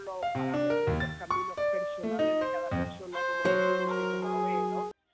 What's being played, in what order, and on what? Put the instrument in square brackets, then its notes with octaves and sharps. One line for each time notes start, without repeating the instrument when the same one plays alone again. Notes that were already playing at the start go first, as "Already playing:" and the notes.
[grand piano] F5
C3
D4
A#4
D#2
A6
C#6
D5
A3
D#4
C5
F2
[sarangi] C5
[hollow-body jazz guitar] F#3
[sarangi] A#4
G#4